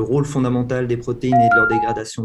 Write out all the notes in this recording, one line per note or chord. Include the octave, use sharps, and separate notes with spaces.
F5
F6
G#5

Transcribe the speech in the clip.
rôle fondamental des protéines et de leur dégradation